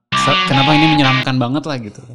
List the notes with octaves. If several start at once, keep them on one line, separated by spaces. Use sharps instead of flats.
C2 D6
F#3
E2 C#4 G#5
E3 G#3 D6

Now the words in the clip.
kenapa ini menyeramkan banget lah gitu.